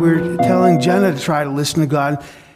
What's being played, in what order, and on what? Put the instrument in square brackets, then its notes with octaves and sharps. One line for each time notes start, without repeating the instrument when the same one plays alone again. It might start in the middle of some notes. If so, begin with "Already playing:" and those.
Already playing: [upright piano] F3
[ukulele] B4
[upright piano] B2 [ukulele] F5
[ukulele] F5
B4